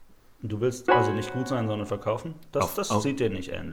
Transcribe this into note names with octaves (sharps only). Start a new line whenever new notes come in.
F#4 C5 C#5 G#5 B5